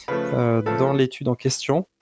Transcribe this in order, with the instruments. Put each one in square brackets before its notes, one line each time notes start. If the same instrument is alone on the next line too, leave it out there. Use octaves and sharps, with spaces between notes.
[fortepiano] C#3 F3 A3 B4
C#3 F3 A3 A4